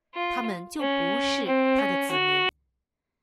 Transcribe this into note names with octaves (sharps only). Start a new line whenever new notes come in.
F4
C#4
C4
C#4
F#4